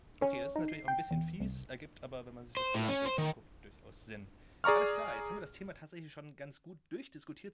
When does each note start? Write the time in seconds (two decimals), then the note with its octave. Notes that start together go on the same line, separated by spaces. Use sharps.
0.22 C#4
0.56 D#4
0.68 C7
0.88 G5
1.11 E2
1.40 C2
2.57 C5
2.74 A2
2.89 C#4
3.05 C5
3.18 D#3
4.64 G#4 D5 A#5 C#6 F6